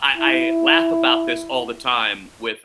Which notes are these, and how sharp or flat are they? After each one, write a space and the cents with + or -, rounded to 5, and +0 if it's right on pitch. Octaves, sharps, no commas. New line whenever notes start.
E4 +5